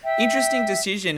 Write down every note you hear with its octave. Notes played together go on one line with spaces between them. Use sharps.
E5 G5